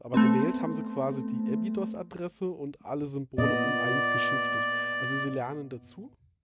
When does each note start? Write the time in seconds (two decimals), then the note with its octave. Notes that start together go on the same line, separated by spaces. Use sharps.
0.14 A3 B3 C4
3.38 A#2 B3 D5 D#5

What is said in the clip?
Aber gewählt haben sie quasi die Abydos-Adresse und alle Symbole um eins geschiftet. Also sie lernen dazu.